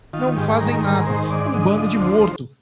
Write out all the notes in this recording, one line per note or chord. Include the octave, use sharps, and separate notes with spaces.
D#3 F4
G#2 G4
D#3 A#4
G#2 A#4
D#3 C5
G#2 D5
D3 D#5
F3
D2 C5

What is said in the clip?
Não fazem nada. Um bando de morto.